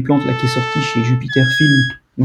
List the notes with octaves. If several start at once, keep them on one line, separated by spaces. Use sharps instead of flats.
A4
G#6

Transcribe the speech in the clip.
plantes, là, qui est sorti chez Jupiter Film, dont